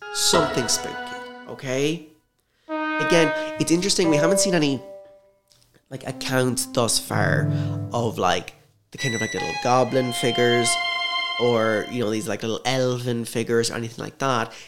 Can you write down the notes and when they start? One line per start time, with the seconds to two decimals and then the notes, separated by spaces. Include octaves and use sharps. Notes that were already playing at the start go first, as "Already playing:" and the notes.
0.02 G#4 F6
0.34 B3 A#4 E5 F#5
2.70 D#4
4.04 G3
6.02 C4
7.09 G#2 D3 E3
8.98 B6
9.39 G#5
9.91 F5 C6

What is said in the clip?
Something spooky. Okay? Again, it's interesting. We haven't seen any like accounts thus far of like the kind of like little goblin figures or you know these like little elven figures or anything like that.